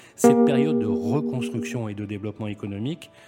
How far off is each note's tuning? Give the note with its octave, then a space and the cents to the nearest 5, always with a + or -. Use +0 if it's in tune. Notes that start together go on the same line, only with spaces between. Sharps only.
A#3 +25 G4 +30